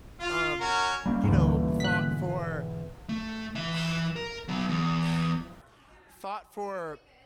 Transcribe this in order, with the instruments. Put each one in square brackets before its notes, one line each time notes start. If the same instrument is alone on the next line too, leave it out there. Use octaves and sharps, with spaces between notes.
[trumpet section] F4
C#4 F#4 A#4
[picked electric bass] G3 A#3 C#4
[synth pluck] D2 G#2 [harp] B2 D3 E3
[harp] G#2 G#3 [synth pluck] F#6 B6
[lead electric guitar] A3
E3 E5
A#4
F#3 B3
E2